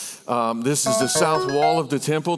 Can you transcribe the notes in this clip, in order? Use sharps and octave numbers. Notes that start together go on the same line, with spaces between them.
A3
F#5
D#3
F#4
G#5
F5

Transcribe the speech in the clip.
Um, this is the south wall of the temple.